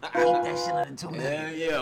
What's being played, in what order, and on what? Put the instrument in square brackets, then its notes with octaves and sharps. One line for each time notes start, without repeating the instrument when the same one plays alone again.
[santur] F4 B4 G#5